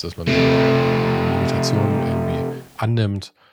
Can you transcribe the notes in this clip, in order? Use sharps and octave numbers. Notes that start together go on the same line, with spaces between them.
C3 A3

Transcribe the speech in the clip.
dass man so äh, Limitationen irgendwie annimmt